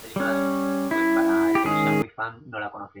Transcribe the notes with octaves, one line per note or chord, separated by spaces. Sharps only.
G3 C#4
E4
G4
D#3 G#3 C#4 G#4